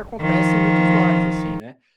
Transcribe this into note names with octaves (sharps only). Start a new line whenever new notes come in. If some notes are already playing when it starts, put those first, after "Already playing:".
D#3 F3